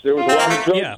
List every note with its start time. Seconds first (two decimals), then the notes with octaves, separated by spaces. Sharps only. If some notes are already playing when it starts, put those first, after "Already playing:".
0.17 F4
0.29 C4
0.39 A#3
0.50 A3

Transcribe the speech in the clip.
There was a lot of drugs Yeah.